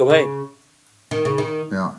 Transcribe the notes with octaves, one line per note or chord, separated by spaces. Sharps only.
C#3
D#3
C#3
D#3